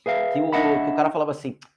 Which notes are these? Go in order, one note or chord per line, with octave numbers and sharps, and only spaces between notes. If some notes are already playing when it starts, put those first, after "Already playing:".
G#4 B4 E5 F5
D4 D#5 E5 F#5 A5 B5